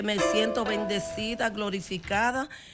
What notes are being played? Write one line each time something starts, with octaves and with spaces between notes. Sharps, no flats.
E4 F4 C5 D5
B3 E4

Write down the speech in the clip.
me siento bendecida, glorificada